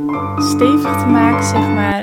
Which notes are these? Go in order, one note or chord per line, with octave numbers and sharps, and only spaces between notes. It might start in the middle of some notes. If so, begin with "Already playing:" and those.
Already playing: D3
C6
G2 D6
D3 D#6
D3 D#6
G2 D6
D3 D6
D6
G2 C6
D3 A5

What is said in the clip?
stevig te maken, zeg maar.